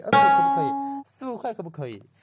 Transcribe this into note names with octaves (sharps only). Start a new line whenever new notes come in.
C#4